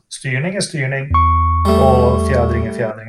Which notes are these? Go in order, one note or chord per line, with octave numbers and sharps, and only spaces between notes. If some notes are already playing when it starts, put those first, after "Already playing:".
E2 C#6
G3 A3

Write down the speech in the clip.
Styrning är styrning och fjädring är fjädring.